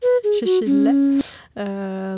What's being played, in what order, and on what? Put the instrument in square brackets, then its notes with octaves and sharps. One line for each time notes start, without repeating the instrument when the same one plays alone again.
[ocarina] B4
G#4
F#4
C#4